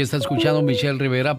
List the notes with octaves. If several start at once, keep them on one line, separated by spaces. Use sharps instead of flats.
C#5
F5
E4
B4